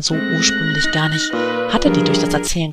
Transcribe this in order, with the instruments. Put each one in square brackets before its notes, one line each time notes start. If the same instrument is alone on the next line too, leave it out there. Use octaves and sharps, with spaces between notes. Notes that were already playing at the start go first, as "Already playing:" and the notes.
[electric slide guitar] G#3 A3 C4 [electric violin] F#6 A#6
[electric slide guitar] D#4
[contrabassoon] A#2 [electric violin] B4
[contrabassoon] G2 [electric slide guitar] F3 D4 G4 [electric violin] G#4 A#4